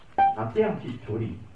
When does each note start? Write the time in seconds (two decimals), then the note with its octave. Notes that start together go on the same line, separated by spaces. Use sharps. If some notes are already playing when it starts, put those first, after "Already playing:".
0.18 G5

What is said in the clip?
那这样去处理